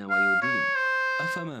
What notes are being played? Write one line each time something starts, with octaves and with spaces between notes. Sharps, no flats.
F5
C#5
C5